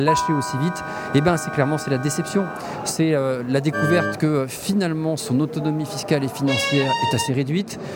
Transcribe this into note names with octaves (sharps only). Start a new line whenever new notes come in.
D#4 F#4 G5 B5
G#2 D5 G6
C#5
A#5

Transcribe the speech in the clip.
lâcher aussi vite? Eh bien, c'est clairement c'est la déception c'est euh, la découverte que euh, finalement son autonomie fiscale et financière est assez réduite,